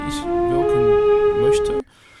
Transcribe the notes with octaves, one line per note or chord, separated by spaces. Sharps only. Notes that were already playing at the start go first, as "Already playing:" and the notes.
Already playing: D4
F4
G#4
G#4